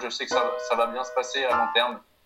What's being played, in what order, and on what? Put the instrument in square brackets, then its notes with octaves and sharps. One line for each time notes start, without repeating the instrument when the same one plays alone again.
[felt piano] B4 D#5 C6
G#5 A5 C6 D6 E6 F6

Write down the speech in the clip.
Je sais que ça, ça va bien se passer à long terme.